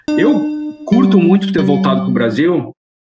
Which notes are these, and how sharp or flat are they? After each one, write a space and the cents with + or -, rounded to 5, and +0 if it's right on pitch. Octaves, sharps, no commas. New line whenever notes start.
D4 +45
G3 -25
G3 -45